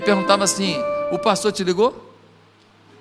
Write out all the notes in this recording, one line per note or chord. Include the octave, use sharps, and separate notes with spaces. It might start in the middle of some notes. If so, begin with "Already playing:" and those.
Already playing: E4 C5
D4
D4 D5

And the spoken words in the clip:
perguntava assim: O pastor te ligou?